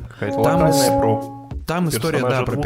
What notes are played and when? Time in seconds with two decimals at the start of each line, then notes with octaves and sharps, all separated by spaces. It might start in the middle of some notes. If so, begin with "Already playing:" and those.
0.21 C#4